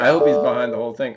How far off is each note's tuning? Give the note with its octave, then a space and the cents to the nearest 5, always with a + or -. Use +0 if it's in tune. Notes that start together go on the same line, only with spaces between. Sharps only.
A4 +0 D5 +0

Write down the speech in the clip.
I hope he's behind the whole thing.